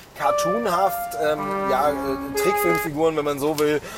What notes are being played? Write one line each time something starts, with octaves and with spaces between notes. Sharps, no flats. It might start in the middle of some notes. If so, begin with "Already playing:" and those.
D5
F5
G3
C#4
G#4